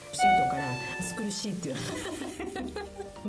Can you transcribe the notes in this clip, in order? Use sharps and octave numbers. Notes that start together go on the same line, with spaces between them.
F#5
A5